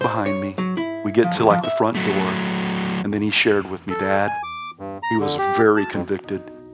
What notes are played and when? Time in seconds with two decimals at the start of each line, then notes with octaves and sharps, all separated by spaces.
0.01 C5
0.26 C#5
0.58 F#3
0.77 E4
1.24 F3
1.37 E2
1.50 F3
1.64 E5
1.95 F#3 A3
3.90 A4
4.27 G#5
4.43 D6
4.79 G2
5.03 A#5
5.20 D3
5.38 G4
5.77 A5
5.93 F2